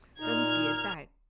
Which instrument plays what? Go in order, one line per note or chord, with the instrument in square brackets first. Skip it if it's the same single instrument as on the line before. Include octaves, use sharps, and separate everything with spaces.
[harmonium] A#2 D#4 [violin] F6 G#6